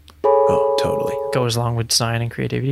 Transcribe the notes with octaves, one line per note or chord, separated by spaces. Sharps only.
G#4 A4 C#5 G#5 B5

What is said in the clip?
Oh, totally. goes along with design and creativity.